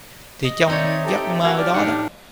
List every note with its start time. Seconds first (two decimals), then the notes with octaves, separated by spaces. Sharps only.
0.44 D#5
0.67 C4 D#4 C#5 D5 E5 G#6
1.05 G4 A4 A#5
1.43 A3 F#4 A#4 F5 G#5
1.58 G4 D5 D6 F6
1.74 A2 D4 D#4 F#5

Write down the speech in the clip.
Thì trong giấc mơ đó đó,